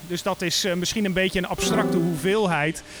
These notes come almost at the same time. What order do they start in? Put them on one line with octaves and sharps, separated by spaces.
G4 F#3 B3 E3 C4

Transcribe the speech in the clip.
Dus dat is uh, misschien een beetje een abstracte hoeveelheid.